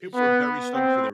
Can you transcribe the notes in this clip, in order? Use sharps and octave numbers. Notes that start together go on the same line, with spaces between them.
B3
C4